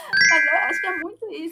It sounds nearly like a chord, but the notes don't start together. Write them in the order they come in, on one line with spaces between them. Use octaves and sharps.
G6 G#6 B6 C7 D7